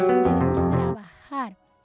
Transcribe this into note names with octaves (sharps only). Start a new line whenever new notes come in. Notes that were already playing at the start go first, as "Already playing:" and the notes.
Already playing: F#3 G4
B3
F2
C3
F2
C3